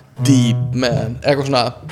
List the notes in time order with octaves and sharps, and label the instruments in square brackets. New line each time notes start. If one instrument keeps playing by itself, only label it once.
[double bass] B2